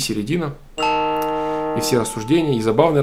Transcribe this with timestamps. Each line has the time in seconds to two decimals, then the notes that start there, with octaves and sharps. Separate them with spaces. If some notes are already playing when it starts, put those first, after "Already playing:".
0.78 D#3 A5 E6 F7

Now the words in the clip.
середина и все рассуждения, и забавные